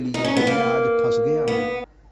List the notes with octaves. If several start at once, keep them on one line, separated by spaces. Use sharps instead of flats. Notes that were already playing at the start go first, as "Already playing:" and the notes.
D#4
C#4
B3
A#3
B3